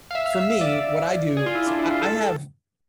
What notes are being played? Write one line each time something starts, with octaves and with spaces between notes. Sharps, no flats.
F5
E5
F5
E5
E5
D5
G#4
F4
E4
D4
E4
F4
A4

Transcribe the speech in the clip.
for me, what I do, I, I have,